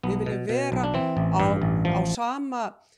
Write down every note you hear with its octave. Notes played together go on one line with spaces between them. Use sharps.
B1 B3
B2
B2
B1
D4
E3 C4
A1
G2
A1
F3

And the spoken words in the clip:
Við viljum vera á, á, sama,